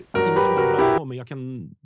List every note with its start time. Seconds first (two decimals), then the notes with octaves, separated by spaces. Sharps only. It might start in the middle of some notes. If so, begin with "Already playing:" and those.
0.14 G2 F#3 F#4 A#4
0.36 G4 B4
0.57 F#4 A#4
0.78 E4 G4